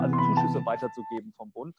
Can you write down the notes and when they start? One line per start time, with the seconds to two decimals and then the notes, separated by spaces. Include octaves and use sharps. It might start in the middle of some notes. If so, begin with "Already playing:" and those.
Already playing: C3 E3 B3
0.13 C6
0.18 B5
0.37 A5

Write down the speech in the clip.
also Zuschüsse weiterzugeben vom Bund.